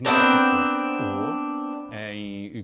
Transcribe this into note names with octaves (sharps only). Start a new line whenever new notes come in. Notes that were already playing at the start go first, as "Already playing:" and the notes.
B3 C4 D4 A#4